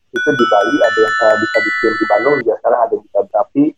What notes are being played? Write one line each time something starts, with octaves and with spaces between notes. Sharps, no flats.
F#6
E6
F#6
A6
A6
A6
B6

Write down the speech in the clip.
Itu di Bali ada yang uh, bisa bikin di Bandung juga sekarang ada bisa tapi